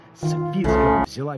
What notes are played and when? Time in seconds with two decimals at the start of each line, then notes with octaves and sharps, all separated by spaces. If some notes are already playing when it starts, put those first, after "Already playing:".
0.23 D#3 F4
0.64 C2 C#3 F3 A3